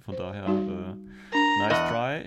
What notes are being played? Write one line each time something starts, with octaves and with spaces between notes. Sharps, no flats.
C5
G3 D#4 F#4
D4 A#4 A#5
E2 D#5 F#5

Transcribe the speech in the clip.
Von daher, äh, nice try.